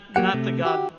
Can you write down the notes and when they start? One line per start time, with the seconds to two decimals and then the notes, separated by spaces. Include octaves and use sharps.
0.16 F#3 A#3 G4 F#5
0.33 C3 A3
0.65 F#4 G4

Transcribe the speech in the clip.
not the God